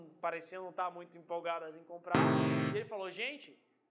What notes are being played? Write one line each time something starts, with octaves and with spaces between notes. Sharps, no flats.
A2 C3 D#3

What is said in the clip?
pareciam não estar muito empolgadas em comprar, e ele falou, gente,